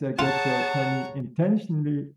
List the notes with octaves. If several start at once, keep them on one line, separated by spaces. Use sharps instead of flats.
F4 G#4 C#5 F#5 A5 A#5